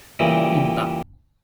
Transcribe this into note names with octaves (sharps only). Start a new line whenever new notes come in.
G2 A#2 C#3 E3 G3